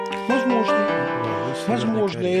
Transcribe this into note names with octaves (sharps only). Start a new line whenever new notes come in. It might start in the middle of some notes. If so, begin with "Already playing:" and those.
Already playing: G3 A#4
G3
G3 C5
G3
D4 D5
E3
E3
E3